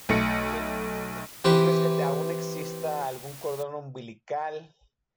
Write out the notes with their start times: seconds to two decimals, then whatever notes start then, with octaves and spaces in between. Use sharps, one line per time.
0.09 B1 A3 A#6 C#7
1.44 E3 C4 G4 B4